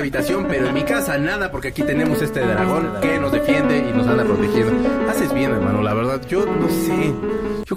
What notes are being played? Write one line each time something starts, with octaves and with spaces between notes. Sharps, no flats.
D4
C#4
D4
C#4
D4
C#4
D4
B3
A3
F#3
F#3
C#4
D4
C#4
B3
B3
A3
G#3
G#3
A3
B3
C#4
A3
C#4
C#4
A3
B3
A3
F#3
G#3
E3
F#3
F#3
G#3
G#3
A3
G#3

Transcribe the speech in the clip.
habitación, pero en mi casa nada, porque aquí tenemos este dragón, Este dragón. que nos defiende y nos anda protegiendo. sí, sí. Haces bien, hermano, la verdad. Yo no sé. Yo